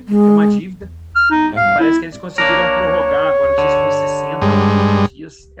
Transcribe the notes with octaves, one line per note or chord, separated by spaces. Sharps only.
G#3
F6
D#4
F5
E4
A#3 D4 A#4 C#5
D3
G2 G#3